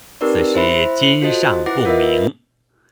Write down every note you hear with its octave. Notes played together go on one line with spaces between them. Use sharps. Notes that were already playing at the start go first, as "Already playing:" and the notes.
C4 D#4 G4 A#4 B4 D5
E4 C5 E5 B5
F4 F#4 A4 C5 D#5
E4 B4 F#5 D6 A#6
F4 A#4 B4 D#5 E5